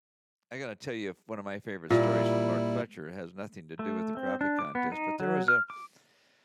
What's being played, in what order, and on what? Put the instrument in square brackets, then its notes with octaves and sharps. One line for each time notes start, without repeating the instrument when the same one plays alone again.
[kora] A#2 [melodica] G3 E4
[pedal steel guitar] A3
C4
D4
D6
B3
D#4
F#3
F6
D6